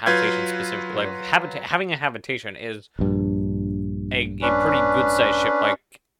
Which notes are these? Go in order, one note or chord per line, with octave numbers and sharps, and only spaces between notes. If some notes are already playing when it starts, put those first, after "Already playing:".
F#3 F4 B4 F5 G6 G#6
A#1 G2
C#4 D4 B4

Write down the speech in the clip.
habitation specifically. Like So- habita- having a habitation is a a pretty good sized ship, like